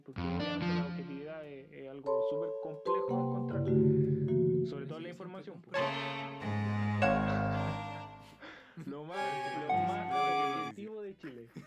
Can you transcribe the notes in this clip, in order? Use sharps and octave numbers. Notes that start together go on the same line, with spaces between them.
F2
D4
F3
A4 C#5 A5 B5 C6
G4 B4 C5 A5 C6
C3 A#3 F#5 G5
G2 C#3 E4 D5
D3 A3 F#4 G4
E3 A#3 F#4
C#3 A3 A#3 C#5 A5 C6
G#2 G#3
G#1 C#5 F5 F#5 G#6 E7
D4 A#4
G4 C#5 G#5
G2 F3 F#5
C#4 G#4 D6